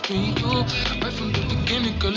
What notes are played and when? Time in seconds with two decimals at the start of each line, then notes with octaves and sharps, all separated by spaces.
0.16 D#1 C3 D4
0.76 G#1
1.33 G1 D2 C3
1.60 E2 G3
1.94 D#2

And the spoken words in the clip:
been you. Right from the beginning, girl,